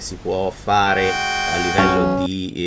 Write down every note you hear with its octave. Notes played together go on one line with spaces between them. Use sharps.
G#3 F#4 G5
B1 C#4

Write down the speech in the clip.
si può fare a livello di